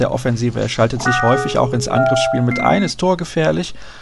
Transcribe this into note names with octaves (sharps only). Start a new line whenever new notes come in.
F#5 D6 D#6 F#6 A#6
G#4
E5 G5 F6
B3 C7